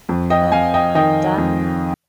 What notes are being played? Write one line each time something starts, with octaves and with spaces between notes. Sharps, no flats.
F2
D#5 G5
F2 F5 G#5
D#5 G5
D#3 D#5 G5
F2